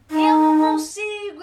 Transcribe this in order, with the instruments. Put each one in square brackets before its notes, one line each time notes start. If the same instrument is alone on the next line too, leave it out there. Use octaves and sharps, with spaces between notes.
[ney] D#4